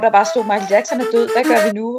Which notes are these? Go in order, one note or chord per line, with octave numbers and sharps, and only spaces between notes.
E5
A5
G5
D#5
E5
A4
G#4
A4
D#4
D#5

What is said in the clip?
der bare stod, Michael Jackson er død, hvad gør vi nu?